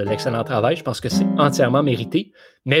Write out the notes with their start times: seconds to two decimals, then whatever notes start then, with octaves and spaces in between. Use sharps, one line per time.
0.06 D#3 G#4 A4
1.11 F3 G3 C4 C#4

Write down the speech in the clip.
l'excellent travail. Je pense que c'est entièrement mérité. Mais